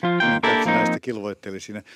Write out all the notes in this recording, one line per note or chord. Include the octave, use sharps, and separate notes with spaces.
F3 F4
D#2 A#3 F4 G5
A#3 D4 E4 G4 A4 A#4
F3 A#3 C4 D#4